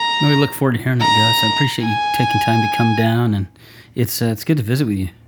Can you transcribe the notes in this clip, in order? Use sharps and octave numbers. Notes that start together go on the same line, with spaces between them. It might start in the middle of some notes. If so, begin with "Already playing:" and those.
Already playing: A#5
A#5
G#5